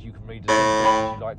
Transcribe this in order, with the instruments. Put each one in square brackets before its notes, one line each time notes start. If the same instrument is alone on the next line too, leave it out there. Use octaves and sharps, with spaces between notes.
[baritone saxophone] A2 [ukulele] C#5
[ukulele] C#5 G5 B5